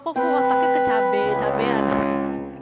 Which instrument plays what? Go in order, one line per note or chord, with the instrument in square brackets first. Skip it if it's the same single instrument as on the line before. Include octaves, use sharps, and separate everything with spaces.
[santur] C4 G5 [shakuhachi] B4
[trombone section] C#2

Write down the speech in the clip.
kok aku otaknya ke cabe cabean.